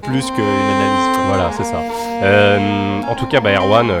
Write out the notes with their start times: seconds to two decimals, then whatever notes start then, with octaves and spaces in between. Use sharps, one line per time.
0.03 G#3
0.11 A#3
0.20 C4
1.33 C4
1.41 A#3
1.49 G#3
1.57 A#3
1.89 A#3
3.03 C#4
3.17 C4
3.31 A#3
3.45 C4
3.60 C4
3.78 G#3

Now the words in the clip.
plus qu'une analyse. Quoi. Voilà, c'est ça. Euh, en tout cas, bah, Erwan,